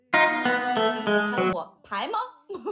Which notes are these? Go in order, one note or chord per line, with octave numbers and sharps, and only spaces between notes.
D#4 F4
B3
A3
G#3
F#3